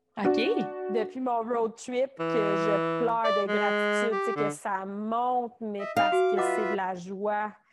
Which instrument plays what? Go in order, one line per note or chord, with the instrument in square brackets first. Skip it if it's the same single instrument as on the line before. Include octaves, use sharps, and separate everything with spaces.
[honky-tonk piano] D4 F#4
[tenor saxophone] E3
D5
G#3
G4
D3
[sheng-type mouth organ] D#5 E5
[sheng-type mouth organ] D#4 D#5 G5 [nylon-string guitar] F5
[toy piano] F#4 [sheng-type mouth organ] D6
[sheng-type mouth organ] F4 B4 E5 [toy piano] D#5 F#5 D6